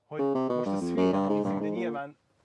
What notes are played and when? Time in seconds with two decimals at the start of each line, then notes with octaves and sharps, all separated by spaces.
0.18 C#3
0.35 C3
0.49 B2
0.66 G2
0.81 F2
0.97 F#2
1.13 G2
1.29 G#2
1.45 G2
1.60 G#2
1.76 A#2